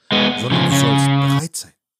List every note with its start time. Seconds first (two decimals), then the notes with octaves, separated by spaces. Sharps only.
0.12 G#3 B3
0.52 C#3 F3
0.72 C#3